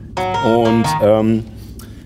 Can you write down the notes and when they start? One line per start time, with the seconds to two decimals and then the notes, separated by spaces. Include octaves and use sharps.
0.17 F#3
0.34 A#4
0.65 A#3
0.84 D#3